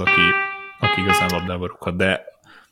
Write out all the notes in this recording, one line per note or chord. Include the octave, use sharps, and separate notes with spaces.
G4
G#4
G#4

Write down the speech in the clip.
aki, aki igazán labdába rúghat, de